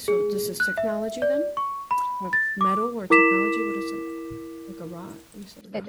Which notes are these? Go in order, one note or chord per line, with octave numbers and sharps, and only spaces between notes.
G#4
F#6
E5
D5
C#6
B5
A6
D6
E4 A#4 D6 B6 E7